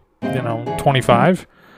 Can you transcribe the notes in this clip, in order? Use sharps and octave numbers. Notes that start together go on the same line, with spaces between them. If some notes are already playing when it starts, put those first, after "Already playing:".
A#2 C4 G4 D#5 F5
D#3 F3 D4
D4
G#2 D3 E3 D4 G#4
A2
D#3 F#3 G3 A3 C4 D4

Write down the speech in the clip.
you know, 25,